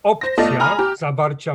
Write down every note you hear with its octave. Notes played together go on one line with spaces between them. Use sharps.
C5 A#6
A3 B3 F4 D5 D#5 A5
G#5 A#5 B5 F6
G4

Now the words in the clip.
opcja zawarcia